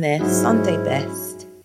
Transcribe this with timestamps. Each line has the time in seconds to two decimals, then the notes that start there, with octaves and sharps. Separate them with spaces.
0.19 G#2 F#3 C#4 D#4 E4 F#4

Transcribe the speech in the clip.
their Sunday best